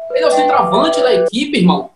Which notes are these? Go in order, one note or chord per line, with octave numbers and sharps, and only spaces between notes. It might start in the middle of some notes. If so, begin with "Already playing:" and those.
Already playing: E5
B4
G5
D6
E5
B4